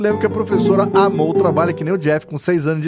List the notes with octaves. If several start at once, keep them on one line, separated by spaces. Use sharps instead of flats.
G2 D3 G3 A4
A#4
A#2 F3 G#3 A4
G#4
G4
A#2 F3 G#3 G4
G#4
G#2 D#3 F#3 A3 G4
F#4
A#4
B4